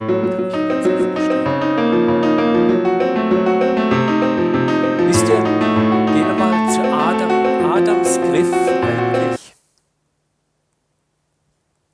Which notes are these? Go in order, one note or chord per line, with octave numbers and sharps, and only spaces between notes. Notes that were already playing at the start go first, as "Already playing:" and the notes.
Already playing: A2
F#3
F#3
F#3
D#4
C4
F#3
F#3
D#4
C4
C#3
D#4
A#3
F3
C#3
D#4
A#3
F3
F#3
F#4
C4
A3
F#3
F#4
C4
A3
C3
D#4
C4
F3
C3
D#4
C4
F3
A2
F#4
D#4
A3
A2
F#4
D#4
A3
A3
A4
F#4
C4
A3
A4
F#4
C4
F3
F3
F#4
C4
F3
F3
F#4
C4
A#2
F#4
C4